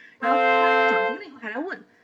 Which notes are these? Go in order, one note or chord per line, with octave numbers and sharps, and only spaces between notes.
C4 A4 C5 F5